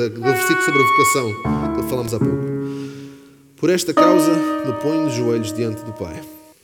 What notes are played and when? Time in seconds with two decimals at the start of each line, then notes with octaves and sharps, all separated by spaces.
0.24 F#4
0.70 C#6
1.45 D2
1.63 E4
2.21 C#3
3.97 D#4 D5 D#5 D#6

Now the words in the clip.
versículo sobre a vocação que falámos há pouco. Por esta causa me ponho de joelhos diante do Pai,